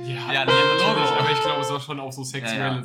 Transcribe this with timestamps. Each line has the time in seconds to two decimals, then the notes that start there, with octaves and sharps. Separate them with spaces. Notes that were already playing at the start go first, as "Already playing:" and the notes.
Already playing: F4
0.48 A#4 C5
0.96 A4
1.45 C5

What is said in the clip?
Ja, ja, lo- natürlich, Logo. aber ich glaube, es war schon auf so sexuelle Ja, ja.